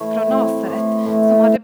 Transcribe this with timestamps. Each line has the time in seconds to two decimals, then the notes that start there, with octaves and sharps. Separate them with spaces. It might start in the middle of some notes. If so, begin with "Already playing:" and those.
Already playing: A2 E3 A3
0.30 A2 E3 C4
0.68 A2 E3
1.05 A2 E3 A3